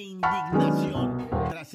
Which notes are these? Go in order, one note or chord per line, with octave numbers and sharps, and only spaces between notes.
F#5 A5 B5 C#6 F6
D#3 F#3 G#3 B3 C#4 D4
C2 B2
D#1 A#3